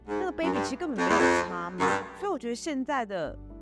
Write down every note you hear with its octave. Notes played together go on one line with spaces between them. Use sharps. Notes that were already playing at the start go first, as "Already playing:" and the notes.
G#2
F#2
G2
F2
E2
F2
F#2
G2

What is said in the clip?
那个 baby 其实根本没有差嘛？所以我觉得现在的